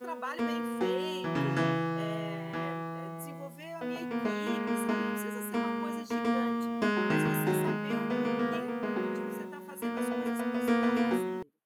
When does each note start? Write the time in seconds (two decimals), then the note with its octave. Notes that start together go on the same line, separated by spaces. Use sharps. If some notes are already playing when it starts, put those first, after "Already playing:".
Already playing: B3
0.39 A#3
0.81 F#3
1.24 E3
1.35 C#3
1.56 E3
2.53 E3
3.81 B3
3.96 B3
4.11 A#3
4.25 G#3
4.46 A#3
4.67 A#3
4.89 G#3
5.54 A#3
6.10 A#3
6.25 A#3
6.82 G#3
6.97 F#3
7.10 D#3
7.25 D#3
7.47 F#3
7.67 G#3
7.90 A#3
8.10 B3
8.25 A#3
8.39 A#3
8.53 B3
8.68 A#3
8.83 G#3
8.96 F#3
9.82 A#3
9.97 B3
10.11 B3
10.26 A#3
10.39 B3
10.54 B3
10.68 A#3
10.83 B3
10.96 A#3
11.11 F#3